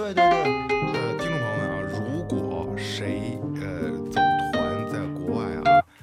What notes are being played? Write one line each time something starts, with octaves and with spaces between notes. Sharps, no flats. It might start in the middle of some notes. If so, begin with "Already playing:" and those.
F4
G4
C3 G#4
G#4
D#3 G3 C4
A#4
C3 D5
D#3 G3 C4
G#2
G3 C4 D#4
G#2
G3 C4 D#4
D3
G3 A#3
D3 G5
G3 A#3 D#5
D3
G3 A#3
D3 F5